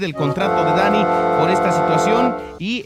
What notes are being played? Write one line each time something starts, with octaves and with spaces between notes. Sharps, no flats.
B2 C#4 D#5
G2 F3 A3 A4 F5 F#5